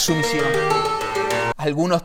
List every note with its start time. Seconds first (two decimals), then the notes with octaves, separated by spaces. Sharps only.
0.08 A#3
0.23 A#3
0.39 D#3
0.54 G4
0.70 A4
0.85 A4
1.01 A2
1.15 G3
1.30 A#2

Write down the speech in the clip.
su misión. Algunos